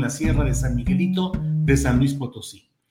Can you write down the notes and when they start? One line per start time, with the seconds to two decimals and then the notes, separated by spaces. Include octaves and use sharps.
0.23 E1 G#3
0.36 A1 C3
0.86 F#3
1.34 D#3
1.68 C#2
1.96 D3